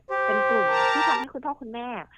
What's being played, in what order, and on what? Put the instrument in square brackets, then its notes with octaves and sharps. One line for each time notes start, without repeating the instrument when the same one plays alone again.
[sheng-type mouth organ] G4 [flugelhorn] C5
[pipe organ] A#4 A5 A#5